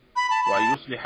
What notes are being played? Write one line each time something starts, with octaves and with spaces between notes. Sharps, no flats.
B5
A5
A5